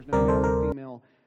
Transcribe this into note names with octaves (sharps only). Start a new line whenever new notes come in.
D2 C3 G3 C4 A#4 D5
A4 C5
A#4